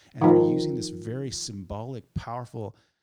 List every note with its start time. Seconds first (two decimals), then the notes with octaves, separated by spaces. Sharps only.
0.21 D#3 F3